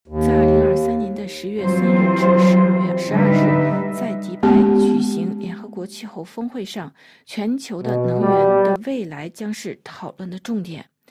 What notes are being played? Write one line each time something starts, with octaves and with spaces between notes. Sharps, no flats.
D#2
E3 F#3 G3 C4 F4 C5
D3 G3 D#4 B4 E5
G#3 A#3 B3 C#4 G4
B2
G3